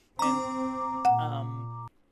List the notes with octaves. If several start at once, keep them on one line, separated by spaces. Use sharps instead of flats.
C4 A#5 D6
A#2 F#5